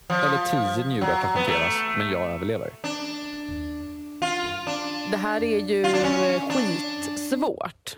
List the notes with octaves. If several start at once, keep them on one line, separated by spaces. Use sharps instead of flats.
F3
F#3
B3
A3
D4
F4
D4
F4
D4
C#4
D4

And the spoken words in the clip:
Eller 10 njurar transplanteras, men jag överlever. Det här är ju eh, skitsvårt.